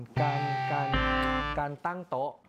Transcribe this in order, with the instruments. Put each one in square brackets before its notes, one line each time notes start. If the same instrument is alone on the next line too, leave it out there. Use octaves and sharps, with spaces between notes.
[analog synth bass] C3 [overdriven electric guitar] G4 A4
[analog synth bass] A1 [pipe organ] D3 D5 [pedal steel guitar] C4